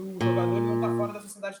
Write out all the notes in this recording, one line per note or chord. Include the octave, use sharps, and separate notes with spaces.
A#2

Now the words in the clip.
o jogador ele não está fora da sociedade